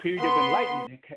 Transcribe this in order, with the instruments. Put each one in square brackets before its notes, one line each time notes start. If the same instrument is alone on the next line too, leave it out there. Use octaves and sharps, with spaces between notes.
[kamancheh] B3 [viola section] C6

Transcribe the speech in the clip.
period of enlightenment